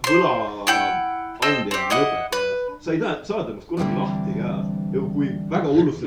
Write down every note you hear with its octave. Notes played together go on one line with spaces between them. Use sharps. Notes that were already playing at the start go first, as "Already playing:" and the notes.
C5 C6
E4 F#5 G5
C4 A4 D#5 E6
C4 G4
E4 D#5 F#5
B4
D3 E3 G3 C4 D4